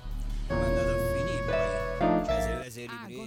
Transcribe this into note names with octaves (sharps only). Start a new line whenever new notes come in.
D1
F1 E2 A#2 C#5
E1
B4 D5 E5
F3 A3 D4 D#4 F5
A#1 A#3 E5 A6